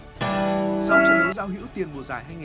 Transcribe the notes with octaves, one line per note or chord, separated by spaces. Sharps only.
E3 G3 D4
C#4 E5 F6